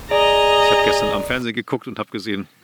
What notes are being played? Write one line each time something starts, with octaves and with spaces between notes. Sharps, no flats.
G#4 D5 D#5 A#5